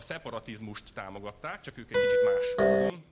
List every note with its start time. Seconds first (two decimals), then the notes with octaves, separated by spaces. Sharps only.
1.94 B4
2.59 C2